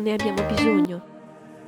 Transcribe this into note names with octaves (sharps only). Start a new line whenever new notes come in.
C#4
D#2
D4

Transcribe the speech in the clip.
ne abbiamo bisogno.